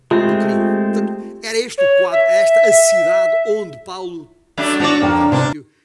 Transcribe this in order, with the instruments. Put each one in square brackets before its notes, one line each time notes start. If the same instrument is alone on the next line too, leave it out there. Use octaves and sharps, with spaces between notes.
[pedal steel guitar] G#3 A3 C4 [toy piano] F4 [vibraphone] G4
[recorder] C#5
E5
[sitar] F#3 A3 D4
[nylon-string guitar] D4 [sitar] F#4 C#5 D5
[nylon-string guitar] F2 D4 G5 [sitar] A#3
[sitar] G2 D4 [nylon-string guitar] C3